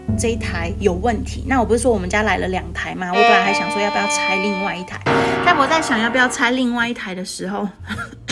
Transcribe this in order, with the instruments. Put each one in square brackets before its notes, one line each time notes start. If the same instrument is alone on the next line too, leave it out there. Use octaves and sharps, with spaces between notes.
[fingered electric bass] D1 G2 A3
[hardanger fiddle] A#3
D4
[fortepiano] A1 D2 C3 F#3 A#3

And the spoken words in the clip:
这一台有问题？那我不是说我们家来了两台吗？我本来还想说要不要拆另外一台，但我在想要不要拆另外一台的时候，